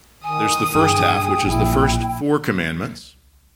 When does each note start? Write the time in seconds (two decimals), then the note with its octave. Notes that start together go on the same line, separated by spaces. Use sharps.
0.24 D#3 G#5 D#6
0.75 G2 G#4 G5
1.45 A#1 A#2 E4